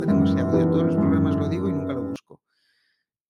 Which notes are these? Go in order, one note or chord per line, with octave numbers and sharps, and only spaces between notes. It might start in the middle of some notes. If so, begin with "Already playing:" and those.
Already playing: E3 B3 G4
F#2
E3 B3 D4 G4
F#2